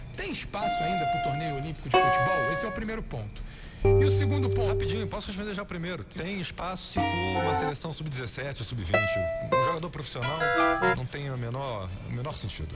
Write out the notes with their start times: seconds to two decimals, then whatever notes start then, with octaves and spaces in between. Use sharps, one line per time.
0.62 F5
1.94 F#4 C#5
3.85 G2 G4
6.97 F#2 C#4 D#4 G#4 A#4 F5
7.35 C4 A4 F#5
8.94 E5
9.52 C5
10.22 A#4 E5 B5
10.40 B4 F5 E6 G#6
10.56 E4 G5 D6 D#6
10.82 F#3 A#4 F5 B5 G#6 C7